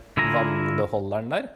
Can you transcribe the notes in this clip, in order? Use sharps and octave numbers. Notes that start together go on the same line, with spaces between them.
D3 E4 F4 G#5 A#5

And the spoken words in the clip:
vannbeholderen der.